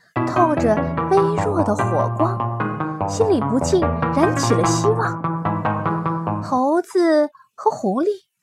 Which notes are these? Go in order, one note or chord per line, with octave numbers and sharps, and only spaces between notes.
B2 E4 E5
B2 D#4 D#5
E2 E4 E5
E2 C#4 C#5
E3 A#3 A#4
E3
G2
G2
A#2 G3 G4
A#2
A#2
A#2
D#3 G#3 G#4
D#3
G2
G2
C#3
E2
E2 A#3 A#4
E3 A#3 A#4
A#2 D#4 D#5
C#4 C#5
A#2
A#3 A#4
A#2 E3 E4
A#2
E3
E3
G#2 E3 E4
G#2 D#3 D#4
E3 G#3
E3
G#2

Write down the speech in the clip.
透着微弱的火光，心里不禁燃起了希望。猴子和狐狸